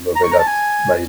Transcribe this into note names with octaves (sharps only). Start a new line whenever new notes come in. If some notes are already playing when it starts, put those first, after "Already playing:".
A#5
C#6
A#5
A5
G#5